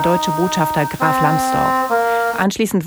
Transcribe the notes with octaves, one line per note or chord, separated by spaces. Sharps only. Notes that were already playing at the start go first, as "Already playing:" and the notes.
Already playing: D#4
C4
A#3